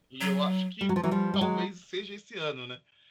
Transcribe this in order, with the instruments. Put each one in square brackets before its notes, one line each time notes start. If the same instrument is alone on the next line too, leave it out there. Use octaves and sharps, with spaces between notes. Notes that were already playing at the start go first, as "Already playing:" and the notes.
[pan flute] F#3
[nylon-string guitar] G3
F#3
F3
E3 F#3
F3 G3
G3
F#3 G#3